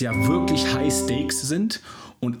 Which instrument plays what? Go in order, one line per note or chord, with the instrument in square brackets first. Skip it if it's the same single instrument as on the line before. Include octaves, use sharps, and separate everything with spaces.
[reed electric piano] E2 C4 B5 [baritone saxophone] G3 [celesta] C#7